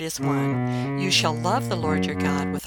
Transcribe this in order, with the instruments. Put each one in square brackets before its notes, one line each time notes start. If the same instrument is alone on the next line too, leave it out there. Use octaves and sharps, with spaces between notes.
[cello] C#3
B2
C#3
A#2
F#2
F#2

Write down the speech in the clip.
is one. You shall love the Lord your God with